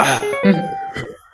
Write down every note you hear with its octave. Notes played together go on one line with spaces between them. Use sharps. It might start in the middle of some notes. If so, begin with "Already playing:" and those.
G#4
C#5
B4
G5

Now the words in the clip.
嗯、